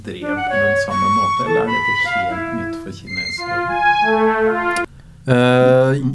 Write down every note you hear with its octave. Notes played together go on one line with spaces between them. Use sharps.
D4
F#5
C#5
C#6
A4
B5
F5
E4
C7
F4
G#5
A3
F4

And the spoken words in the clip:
drev på den samme måte, eller er dette helt nytt for kinesere òg? Uh,